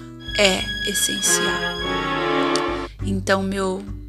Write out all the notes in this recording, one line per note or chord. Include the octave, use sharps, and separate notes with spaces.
G#6
F3 G#4
D#3 F#3 C#4 A4 C#6
F4 D5